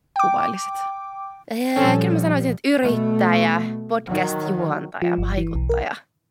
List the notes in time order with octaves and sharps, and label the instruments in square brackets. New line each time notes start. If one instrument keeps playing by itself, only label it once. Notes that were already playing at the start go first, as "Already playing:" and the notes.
[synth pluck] G5 D6
[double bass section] A#2 F3 G3 [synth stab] C#4 A4
[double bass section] B2 A3
D#3 F#3
[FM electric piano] F3
G1
E3
B1
A#4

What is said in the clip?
kuvailisit? Ee, kyllä mä sanoisin, että yrittäjä, podcast-juontaja, vaikuttaja.